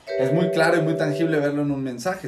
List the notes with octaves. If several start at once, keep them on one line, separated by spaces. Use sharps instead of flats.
G4 A#4 B4 C#5 E5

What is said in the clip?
es muy claro y muy tangible verlo en un mensaje.